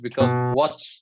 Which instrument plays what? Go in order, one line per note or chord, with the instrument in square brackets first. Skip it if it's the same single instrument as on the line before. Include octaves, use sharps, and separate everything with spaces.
[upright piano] B2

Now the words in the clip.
because what